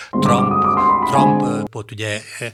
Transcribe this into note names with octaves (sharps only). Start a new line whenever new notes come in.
G2 D3 G#3 C4 C6
D6
D6
D#6
D6
C6
B5
B5
D3 G#3 C4 G#5